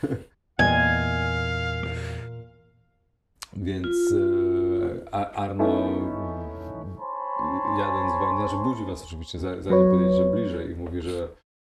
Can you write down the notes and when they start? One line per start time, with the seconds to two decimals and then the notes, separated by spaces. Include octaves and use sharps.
0.59 E2 A#2 A#4 D#5 F5 G#5
3.84 F4
5.59 A3 B3 C#4 D#4 E4 A4
6.99 C5 C#5 G#5 A5 B5 C6
9.70 F#3 B4 C#5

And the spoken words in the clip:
Więc e, Arno jadąc wam, znaczy budzi was oczywiście za- zanim podjedziecie bliżej i mówi, że